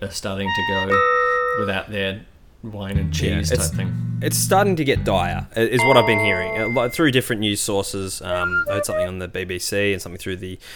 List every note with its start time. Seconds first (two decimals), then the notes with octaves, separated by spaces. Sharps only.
0.45 A#5
0.90 B4 D#6 E6 A#6
2.95 E2 D#3 C#4
3.72 A#2 E3 F#3
4.96 F#1 G3
5.79 A3 A#5 C7
8.29 D#5
8.41 F6
8.66 D5
8.89 D#5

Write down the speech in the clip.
are starting to go without their wine and Yeah, cheese type it's- thing. it's starting to get dire, is what I've been hearing uh, through different news sources. Um, I heard something on the BBC and something through the,